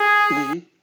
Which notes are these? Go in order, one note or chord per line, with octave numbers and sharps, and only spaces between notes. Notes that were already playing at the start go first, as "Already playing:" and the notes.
Already playing: G#4